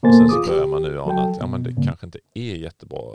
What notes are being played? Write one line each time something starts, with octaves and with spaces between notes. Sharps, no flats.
B2 A#3 A4 C5 G#5 A6
F4 G#4 D6 D#6
G4
F#3 A4 G5
B2
G2 A#2 C#3